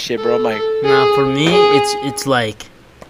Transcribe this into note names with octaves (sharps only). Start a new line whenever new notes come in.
A4
A4
G#4
G#4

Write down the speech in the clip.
shit, bro. I'm like, nah. for me, it's it's like